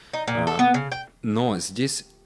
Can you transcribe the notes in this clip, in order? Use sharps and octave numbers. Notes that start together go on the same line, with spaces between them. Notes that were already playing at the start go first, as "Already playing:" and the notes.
D#4
A#2
A4
B3
C#3
G5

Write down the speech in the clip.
А, Но здесь